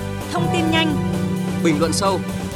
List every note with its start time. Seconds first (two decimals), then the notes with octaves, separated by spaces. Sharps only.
0.36 A#2 D#3 F#3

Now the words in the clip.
Thông tin nhanh. Bình luận sâu